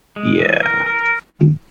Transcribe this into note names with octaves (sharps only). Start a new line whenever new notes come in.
G#3
E3
A#4
A#4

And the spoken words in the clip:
yeah.